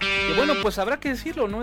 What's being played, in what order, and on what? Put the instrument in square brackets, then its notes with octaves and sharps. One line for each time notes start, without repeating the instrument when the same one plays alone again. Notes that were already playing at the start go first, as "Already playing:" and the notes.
[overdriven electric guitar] G3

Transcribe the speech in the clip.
que bueno, pues habrá que decirlo, ¿no?